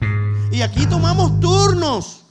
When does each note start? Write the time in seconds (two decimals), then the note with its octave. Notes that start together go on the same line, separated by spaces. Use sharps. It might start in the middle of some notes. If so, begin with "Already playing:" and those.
0.02 G#2
0.76 G#1 G2